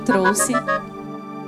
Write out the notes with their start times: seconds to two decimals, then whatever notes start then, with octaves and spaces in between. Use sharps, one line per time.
0.10 B4 C#5
0.24 B4 C#5
0.39 C#5 D#5
0.53 D5 E5
0.67 C#5 D#5